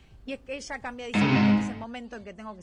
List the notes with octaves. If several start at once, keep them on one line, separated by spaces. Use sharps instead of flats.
G#2
C#3
C3
G#2